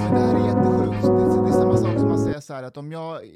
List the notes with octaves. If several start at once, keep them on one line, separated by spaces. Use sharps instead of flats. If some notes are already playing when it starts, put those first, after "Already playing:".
Already playing: G#2
F#3 B3
G#2
F#3 B3
G#2
F#3 B3 F#4 C#5
G#2
F#3 B3 F#4 C#5
A2
G#3 C#4